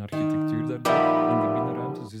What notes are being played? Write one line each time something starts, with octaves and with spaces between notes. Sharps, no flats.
D#3
A#2 F3 G3 B3 D#4 A#4 E5 D6